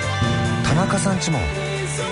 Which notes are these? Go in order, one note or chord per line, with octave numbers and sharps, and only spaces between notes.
A#2 C#3 E3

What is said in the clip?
田中さんちも